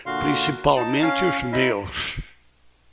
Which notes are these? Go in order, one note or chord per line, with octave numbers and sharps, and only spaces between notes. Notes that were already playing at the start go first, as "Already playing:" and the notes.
A#2 D3 F#4 F5 C6
D#4 A5
C#4 F5
D#4 E4 D#5 E5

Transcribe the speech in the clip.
principalmente os meus,